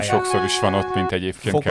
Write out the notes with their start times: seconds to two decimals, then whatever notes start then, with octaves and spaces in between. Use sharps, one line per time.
0.09 F#4 F#5
0.30 G#5
0.49 F#4
0.89 F#4